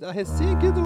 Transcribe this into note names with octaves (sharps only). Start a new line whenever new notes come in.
D#2